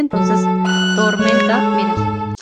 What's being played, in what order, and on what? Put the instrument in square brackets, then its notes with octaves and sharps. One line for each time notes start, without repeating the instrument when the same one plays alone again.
[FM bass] F#3 [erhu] A4
[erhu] F#6
[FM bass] G#3 [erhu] C#5
[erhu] A4
[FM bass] G#2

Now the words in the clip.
Entonces, tormenta, miren,